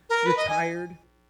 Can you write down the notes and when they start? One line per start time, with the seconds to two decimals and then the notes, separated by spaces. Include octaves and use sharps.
0.10 A#4
0.26 B4
0.37 D#5
0.49 G#5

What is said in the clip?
you're tired,